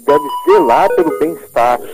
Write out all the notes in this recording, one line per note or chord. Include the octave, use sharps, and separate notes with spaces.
B5
B5
A#5
A#5
B4
G#4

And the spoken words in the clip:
deve zelar pelo bem-estar.